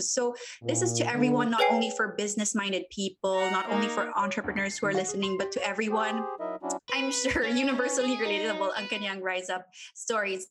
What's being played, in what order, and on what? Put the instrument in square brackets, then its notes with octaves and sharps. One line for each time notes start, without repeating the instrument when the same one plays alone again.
[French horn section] A#2
D3 B3
[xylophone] G#4 B4 C#5 G5 G#5 C7
[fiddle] F#5 A#5
A#3 D#4
[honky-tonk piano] C#5
D2
C7
D#3
F#4
G#4
C6
G4
C#5
[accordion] G4 G#4 C5
F#3 D#4 E4 A#4 D#5 E5
F#3 C#4 D4 E4 F#4
[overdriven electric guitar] B4
C#4
G#4
D#4
B4